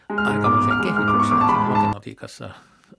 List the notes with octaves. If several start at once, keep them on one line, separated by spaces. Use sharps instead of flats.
G#3
F6
G#2
B3 D6
A1
F6
G#3
G#2 F6
D6
B3
C#6
A1 D6
A5
G#3 B5
G#2
A5